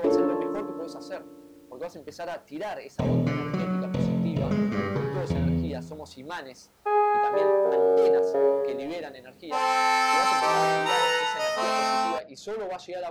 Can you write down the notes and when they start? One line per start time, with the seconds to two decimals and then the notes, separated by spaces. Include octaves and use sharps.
0.04 C#4 D4 F4 A4 A#4 C#5
2.99 E1
3.26 D3
3.53 F#3
3.94 F1
4.36 G1
4.51 G#3
4.72 G2
4.95 C#3
5.30 E2
6.86 G#4
7.33 G3
7.65 F#2
8.34 C#3
9.52 C4 A4
10.42 E3 D#4 G4
10.85 A4 B4 A#5
11.37 D#5
11.56 A3 C4